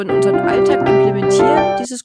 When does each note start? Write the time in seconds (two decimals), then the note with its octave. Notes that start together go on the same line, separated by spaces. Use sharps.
0.09 C3 G4
0.33 G3 F4
0.43 F4
0.51 G4
0.57 G3
0.69 F4
0.81 C3
0.86 G4
1.04 C3
1.22 G4
1.28 G3
1.39 F4 A4
1.52 G3
1.57 D5 G5